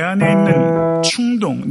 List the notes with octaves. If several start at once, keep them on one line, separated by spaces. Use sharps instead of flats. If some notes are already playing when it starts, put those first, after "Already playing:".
E3
E3
E4